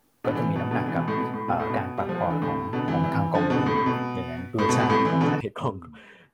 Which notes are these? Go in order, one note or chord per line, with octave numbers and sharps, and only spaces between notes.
B2 D3
C3 E3
B2
B2 D3
C3 E3
B2
A2 C3
B2
A2
B2
A2
B2
G3
F3
E3
D3
A2 C3
B2 D3
C3 E3
C3 E3
D3 F3
B2 D3
A2 C3
A2 C3
B2
A2
B2
B2
A2 C3
C3 E3
B2 D3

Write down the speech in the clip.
ก็จะมีน้ำหนักกับการปรับพอร์ตของของทางกองทุนอย่างนั้นด้วยใช่ใช่กอง